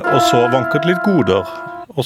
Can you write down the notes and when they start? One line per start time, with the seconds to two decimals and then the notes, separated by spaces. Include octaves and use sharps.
0.04 E4 F4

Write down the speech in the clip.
og så vanker det litt goder. Og